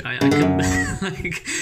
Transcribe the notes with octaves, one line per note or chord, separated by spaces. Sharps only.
C#3
D3
F#2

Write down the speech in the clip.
I, I couldn't, like,